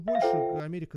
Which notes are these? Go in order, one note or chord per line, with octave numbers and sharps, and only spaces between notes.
E5
F5
F4 A4 C5 G5